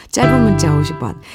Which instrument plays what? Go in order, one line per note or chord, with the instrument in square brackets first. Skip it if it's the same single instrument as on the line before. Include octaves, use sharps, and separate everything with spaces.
[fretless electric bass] G1 D3 [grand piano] E4 G4 E5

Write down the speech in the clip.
짧은 문자 50원,